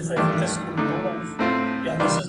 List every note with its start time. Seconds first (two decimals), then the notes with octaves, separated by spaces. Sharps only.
0.16 G2 D#3 A3 D4 G4
0.77 D3 A3 D#4
1.39 A2 A3 C4 F4
2.00 D#3 G3 D4 F4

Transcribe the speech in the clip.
diferentes culturas y a veces